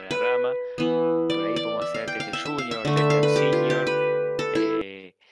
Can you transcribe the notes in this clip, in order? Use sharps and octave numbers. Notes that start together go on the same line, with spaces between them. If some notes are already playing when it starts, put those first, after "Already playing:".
Already playing: E5
B4
E3 B3
D5
D5
E5
F5
G5
F5
E5
E5
F5
E5
D3 A3
E5
F5
B4
G4
F4
G4
B4
A4
E4